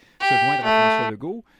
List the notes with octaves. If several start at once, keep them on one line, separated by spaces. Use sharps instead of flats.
G4
A3